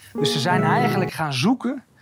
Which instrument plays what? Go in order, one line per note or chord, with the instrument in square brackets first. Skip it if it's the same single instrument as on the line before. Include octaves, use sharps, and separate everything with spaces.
[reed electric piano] A#3 G#4
[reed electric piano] B2 G#3 [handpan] D#3 E5
[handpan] F#4 G#4 F#5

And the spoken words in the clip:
Dus ze zijn eigenlijk gaan zoeken